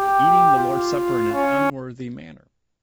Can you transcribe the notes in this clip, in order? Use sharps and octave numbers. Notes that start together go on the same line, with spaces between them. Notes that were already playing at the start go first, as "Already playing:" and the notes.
Already playing: G4
F4
C#4